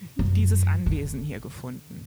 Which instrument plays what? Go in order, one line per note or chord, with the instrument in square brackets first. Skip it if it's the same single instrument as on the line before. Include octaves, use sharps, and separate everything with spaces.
[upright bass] F#2
D3